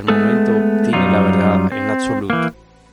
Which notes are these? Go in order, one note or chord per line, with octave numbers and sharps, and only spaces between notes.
G#3 A3 B3 G#4 A4
F#2 F#3 G3 D#4 F4
C4
E3 A#3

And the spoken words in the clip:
el momento tiene la verdad en absoluto.